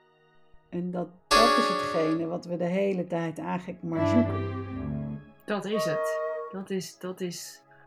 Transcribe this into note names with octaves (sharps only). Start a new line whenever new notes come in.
C#4 D4 F#4 G#4
G2 E3 D4 E4
C4 G4
D2
A#4 D#5 C#6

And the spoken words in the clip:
En dat, dat is hetgene wat we de hele tijd eigenlijk maar zoeken. Dat is het. Dat is dat, is